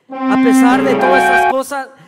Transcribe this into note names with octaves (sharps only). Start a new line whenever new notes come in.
C4
A2 C#3 G3 A3
F#4 F5 G5 G#5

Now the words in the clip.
A pesar de todas estas cosas,